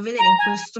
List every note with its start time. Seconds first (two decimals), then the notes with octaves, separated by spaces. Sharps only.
0.19 A#5
0.38 G#5